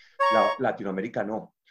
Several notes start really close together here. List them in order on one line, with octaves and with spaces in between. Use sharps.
C#5 A#5 C#6